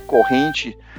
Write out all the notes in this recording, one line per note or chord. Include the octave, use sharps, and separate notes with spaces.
G5